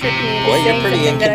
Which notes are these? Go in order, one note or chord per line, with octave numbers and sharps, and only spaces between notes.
C3